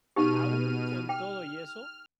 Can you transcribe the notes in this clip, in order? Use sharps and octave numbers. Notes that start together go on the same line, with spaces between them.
B2 D#4 G4 F6 D#7
G5 F6